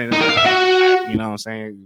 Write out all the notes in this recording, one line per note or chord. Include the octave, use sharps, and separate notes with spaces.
D#4
A#4
F5
E5
F#4